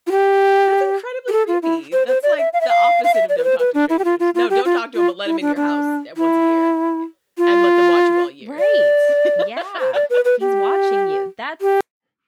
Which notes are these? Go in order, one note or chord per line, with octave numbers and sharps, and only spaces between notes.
F4
G4
G4
A4
F4
E4
C5
C5
D5
E5
F5
E5
F5
F5
E5
D5
B4
C5
B4
D4
E4
G4
F4
F4
F4
G4
F4
F4
E4
D4
D4
E4
F4
D5
C5
D5
B4
B4
G4
G4